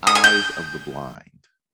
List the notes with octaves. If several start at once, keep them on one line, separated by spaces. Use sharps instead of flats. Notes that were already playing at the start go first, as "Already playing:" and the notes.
D#6
G#5
G6